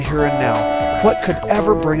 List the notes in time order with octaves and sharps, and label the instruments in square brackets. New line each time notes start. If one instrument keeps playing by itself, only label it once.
[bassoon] D4 [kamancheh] E5 F#5
[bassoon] E3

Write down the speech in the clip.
here and now? What could ever bring